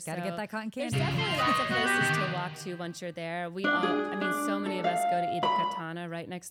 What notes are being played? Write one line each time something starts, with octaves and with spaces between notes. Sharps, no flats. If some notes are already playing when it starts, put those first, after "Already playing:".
C#3 F4
C5 F5
B4 C#5 D#5
B3 F#4
G4
D#3
D4
G#4
D4
A4
F5
B5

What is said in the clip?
Gotta get that cotton candy. There's definitely lots of places to walk to once you're there. We all, I mean, so many of us go to eat at Katana right next